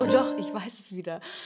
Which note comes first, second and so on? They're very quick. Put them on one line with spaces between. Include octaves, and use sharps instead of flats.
D#4 D4 C5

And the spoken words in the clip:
Oh doch, ich weiß es wieder,